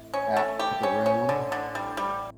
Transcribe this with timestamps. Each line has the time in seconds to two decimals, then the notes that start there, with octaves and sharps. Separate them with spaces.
0.14 C#4
0.36 A3
0.59 G4
0.83 C#4
1.06 C#4
1.29 D3
1.52 D3
1.75 G3
1.97 G3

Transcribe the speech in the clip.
back to the room.